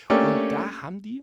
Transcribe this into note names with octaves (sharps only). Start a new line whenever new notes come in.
A3 A#3 C#4 D4 G4